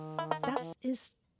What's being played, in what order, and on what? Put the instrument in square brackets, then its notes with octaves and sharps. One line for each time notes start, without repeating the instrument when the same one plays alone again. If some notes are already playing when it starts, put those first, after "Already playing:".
Already playing: [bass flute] D#3
[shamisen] E4
D#4
C#4
[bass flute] E3 [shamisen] B3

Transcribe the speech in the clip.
Das ist,